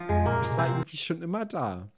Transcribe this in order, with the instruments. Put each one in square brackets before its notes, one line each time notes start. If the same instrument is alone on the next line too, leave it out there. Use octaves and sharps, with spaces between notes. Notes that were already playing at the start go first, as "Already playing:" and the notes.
Already playing: [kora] F3
[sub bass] F2 [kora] G#3
[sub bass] A#2 [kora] A#3
[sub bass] C3
[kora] C4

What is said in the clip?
Es war irgendwie schon immer da.